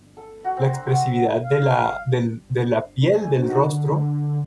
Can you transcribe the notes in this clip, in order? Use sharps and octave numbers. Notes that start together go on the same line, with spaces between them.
A4
F#4
C4
C6
F#5
F5
G3 A3 G#5
C4 D4 D#4 F#4
D3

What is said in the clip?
la expresividad de la, de la piel del rostro.